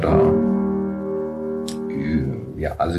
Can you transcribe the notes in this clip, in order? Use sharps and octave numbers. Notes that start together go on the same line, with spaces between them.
D#2 G3